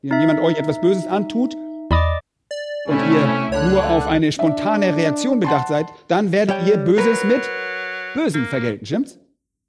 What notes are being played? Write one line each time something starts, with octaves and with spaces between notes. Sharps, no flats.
D#4 E5
E2 D5 D#5 B5 D6 D#6
D5
C3 A3 C#4 E4
C#2 D3 C#5 F#6
D4 E5
F#5 A5 C6
G3 C#5 G5
F#3 A#4 B4
A#3